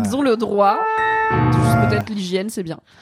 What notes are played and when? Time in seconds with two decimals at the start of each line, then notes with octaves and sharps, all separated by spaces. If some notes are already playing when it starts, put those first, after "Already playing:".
0.62 A4
0.98 A#6
1.30 D#2 G#2 B2
1.62 F5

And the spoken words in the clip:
Ils ont le droit. de- Juste Ouais. peut-être l'hygiène, c'est bien.